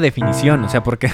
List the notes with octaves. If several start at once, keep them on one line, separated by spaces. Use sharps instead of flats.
C2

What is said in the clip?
definición, o sea, porque,